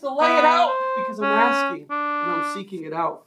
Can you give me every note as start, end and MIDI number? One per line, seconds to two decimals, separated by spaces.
0.21 0.62 59
0.68 1.12 72
1.22 1.70 61
1.90 2.57 62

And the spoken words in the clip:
to lay it out because I'm asking and I'm seeking it out.